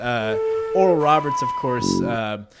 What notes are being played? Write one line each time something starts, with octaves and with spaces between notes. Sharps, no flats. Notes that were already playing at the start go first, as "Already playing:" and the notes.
A4
B5
F#1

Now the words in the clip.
Uh, Oral Roberts, of course, uh,